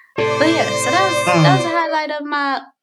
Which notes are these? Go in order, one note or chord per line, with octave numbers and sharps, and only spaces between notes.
A2 C3 A4 C5 D5